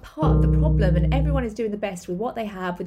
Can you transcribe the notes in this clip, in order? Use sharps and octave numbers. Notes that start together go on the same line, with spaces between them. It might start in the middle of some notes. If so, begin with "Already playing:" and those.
B1 D#3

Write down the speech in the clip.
part of the problem and everyone is doing the best with what they have, with